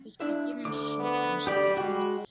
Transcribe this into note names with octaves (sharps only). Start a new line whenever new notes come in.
D4 E4 E5
D2 D3 D6
B3
G3 G4 D5
G#3 F#4